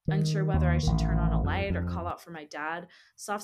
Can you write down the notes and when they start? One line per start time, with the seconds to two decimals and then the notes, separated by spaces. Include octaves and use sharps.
0.08 D#3
0.54 D#2
0.83 A1 D#3
1.44 F2
1.70 F2